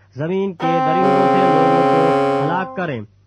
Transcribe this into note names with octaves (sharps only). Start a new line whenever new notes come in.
C4
C#3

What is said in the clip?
زمین کے درندوں سے لوگوں کو ہلاک کریں۔